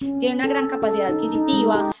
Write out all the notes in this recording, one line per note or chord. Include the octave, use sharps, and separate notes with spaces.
C#4
A4
A4
D#4
D#4
G#3
G4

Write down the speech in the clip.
tienen una gran capacidad adquisitiva.